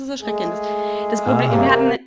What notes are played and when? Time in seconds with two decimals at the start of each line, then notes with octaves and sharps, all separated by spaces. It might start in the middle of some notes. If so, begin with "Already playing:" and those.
0.23 G#3 A3 G#4
1.49 C3 A#3